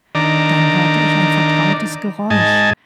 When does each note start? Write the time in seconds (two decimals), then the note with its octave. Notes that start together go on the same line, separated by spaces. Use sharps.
0.15 D#3 D4 D5 A#5
2.30 G#2 D#5 G#5 A5